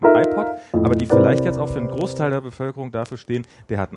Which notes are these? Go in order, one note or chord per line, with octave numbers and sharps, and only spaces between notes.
D#4 F4 A4 A#4 E5 F5
F2 A2
C3 C4 E4 A#4 B4 D5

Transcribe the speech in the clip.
ein iPod, aber die vielleicht jetzt auch für einen Großteil der Bevölkerung dafür stehen, der hat ein